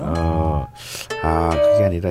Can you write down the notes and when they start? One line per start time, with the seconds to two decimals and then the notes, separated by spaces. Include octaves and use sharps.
0.15 G#5
1.10 A4
1.51 D#4 E4 D5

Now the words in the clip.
어, 아 그게 아니라